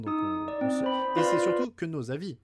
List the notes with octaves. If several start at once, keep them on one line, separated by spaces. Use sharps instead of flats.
D#4 D#6
D5
C4
C5 B5
F4 B4 D5 F5 C6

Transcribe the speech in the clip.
Donc on, on se... Et c'est surtout que nos avis.